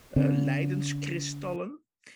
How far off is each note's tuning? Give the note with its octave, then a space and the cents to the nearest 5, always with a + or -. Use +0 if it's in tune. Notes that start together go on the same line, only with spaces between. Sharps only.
D3 -45 C4 +10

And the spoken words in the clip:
Leidenskristallen.